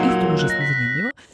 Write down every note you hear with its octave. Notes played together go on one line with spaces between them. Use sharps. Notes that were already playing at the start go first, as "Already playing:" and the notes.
Already playing: A#2 F#3 A#3 D#4
E6
E6
F#6
A#6
B6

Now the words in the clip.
isto užasno zanimljivo,